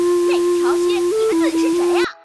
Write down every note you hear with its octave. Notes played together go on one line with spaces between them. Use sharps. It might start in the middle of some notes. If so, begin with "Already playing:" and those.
Already playing: F4
A4
E4
E4
F4